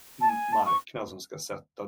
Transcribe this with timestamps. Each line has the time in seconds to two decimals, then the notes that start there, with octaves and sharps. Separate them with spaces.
0.20 A5
0.29 G#5
0.52 A5
0.65 C#6